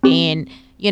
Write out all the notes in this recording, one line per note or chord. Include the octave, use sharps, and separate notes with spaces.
C4 G4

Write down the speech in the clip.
and you